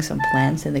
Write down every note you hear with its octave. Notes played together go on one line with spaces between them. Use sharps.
A5